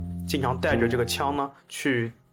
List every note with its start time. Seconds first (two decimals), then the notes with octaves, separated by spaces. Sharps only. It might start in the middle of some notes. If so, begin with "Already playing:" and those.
Already playing: F2
0.71 F2 A#2